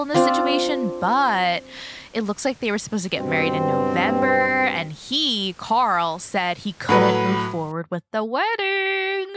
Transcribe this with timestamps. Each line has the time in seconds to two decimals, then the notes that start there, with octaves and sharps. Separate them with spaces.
0.14 C4 D4 F4
3.16 G2 B2 F#3 C4
6.89 A2 F#3 B4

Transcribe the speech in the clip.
in this situation, but it looks like they were supposed to get married in November, and he, Carl, said he couldn't move forward with the wedding.